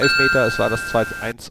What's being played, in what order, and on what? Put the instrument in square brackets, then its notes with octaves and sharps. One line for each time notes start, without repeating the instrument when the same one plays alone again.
[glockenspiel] F6 G6 E7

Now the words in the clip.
Elfmeter, es war das 2-1